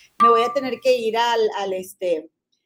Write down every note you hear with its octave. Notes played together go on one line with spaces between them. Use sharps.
D6